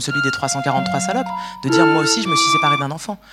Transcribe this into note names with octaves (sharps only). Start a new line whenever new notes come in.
F6
F5
F#3
A#5 B5
E4 A4 F6
D6